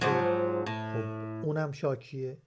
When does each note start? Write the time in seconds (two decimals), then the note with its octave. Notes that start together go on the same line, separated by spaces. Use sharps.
0.01 G#2 F3 F#3
0.66 A2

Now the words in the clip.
که خب اونم شاکیه.